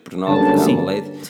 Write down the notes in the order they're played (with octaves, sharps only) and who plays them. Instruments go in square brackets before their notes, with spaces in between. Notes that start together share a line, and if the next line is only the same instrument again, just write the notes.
[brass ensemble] G2 D3 F#3 A#3 C#4 A5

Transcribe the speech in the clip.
por 9 Sim, AMOLED.